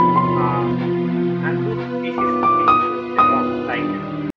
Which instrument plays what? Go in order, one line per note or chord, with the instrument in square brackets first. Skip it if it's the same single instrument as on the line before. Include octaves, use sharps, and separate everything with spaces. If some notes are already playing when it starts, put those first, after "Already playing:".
Already playing: [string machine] C3 F3 B3 F4 [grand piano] B5
[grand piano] C6
[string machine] B3 F4 B4
[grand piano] D6
D6
D#6
D#6
[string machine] D#3 G3 D4